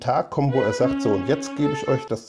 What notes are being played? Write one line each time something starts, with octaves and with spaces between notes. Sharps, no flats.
B4
C#4
A4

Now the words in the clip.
Tag kommen, wo er sagt, so, und jetzt gebe ich euch das